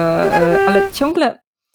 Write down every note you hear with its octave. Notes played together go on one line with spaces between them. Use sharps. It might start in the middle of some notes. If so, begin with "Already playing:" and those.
G4
G#5
B4
G4